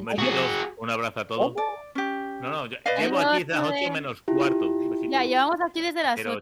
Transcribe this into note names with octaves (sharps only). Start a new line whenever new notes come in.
F#4 G#4
D5
C#4 G4
B4 D5 D#5 F5
D#4 F#4
E4 F4 G4